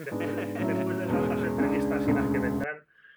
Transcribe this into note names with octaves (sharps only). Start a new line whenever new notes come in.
G#2 G#3 B3 D4
A2 F#3 C#4 E4
E2 B2 G#3 C#4
C#2 C#3 G#3 D4
E1 D2 C#3 G#3